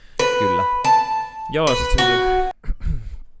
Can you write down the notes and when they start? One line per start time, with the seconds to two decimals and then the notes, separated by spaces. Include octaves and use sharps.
0.19 B4
0.84 A5
1.67 B4
1.98 F#4